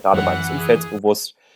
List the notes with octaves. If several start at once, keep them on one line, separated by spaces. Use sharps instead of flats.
F#2 E3 F#5
G#4